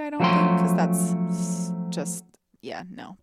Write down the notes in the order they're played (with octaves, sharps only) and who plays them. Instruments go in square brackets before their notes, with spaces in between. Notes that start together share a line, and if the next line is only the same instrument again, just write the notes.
[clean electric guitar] F3 F#3 A3 C#4 G5 C6